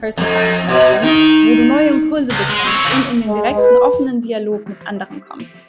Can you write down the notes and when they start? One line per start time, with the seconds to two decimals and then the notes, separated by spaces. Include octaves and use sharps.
0.17 F2
0.68 B2
1.02 D#3
2.30 C#2
2.49 G#3
2.64 C4 C#5
2.85 C#3 E3
3.26 G#3
3.58 B4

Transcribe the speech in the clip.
In-Person-Veranstaltungen, wo du neue Impulse bekommst und in den direkten offenen Dialog mit anderen kommst.